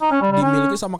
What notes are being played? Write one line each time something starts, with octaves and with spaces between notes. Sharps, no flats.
D#4
C#4
G3
G3
C#4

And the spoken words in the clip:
dimiliki sama